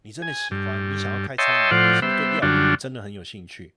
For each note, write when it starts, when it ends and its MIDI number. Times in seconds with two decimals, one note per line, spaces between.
0.22 0.48 80
0.51 1.27 43
1.38 1.71 73
1.38 1.71 75
1.38 1.71 76
1.38 1.71 79
1.38 1.71 81
1.38 1.71 84
1.71 2.00 45
1.71 2.00 53
1.71 2.00 65
1.71 2.00 72
1.71 2.00 74
1.71 2.00 78
2.02 2.39 55
2.02 2.39 59
2.02 2.39 72
2.02 2.39 76
2.42 2.75 42
2.42 2.75 50
2.42 2.75 55
2.42 2.75 62
2.42 2.75 65
2.42 2.75 66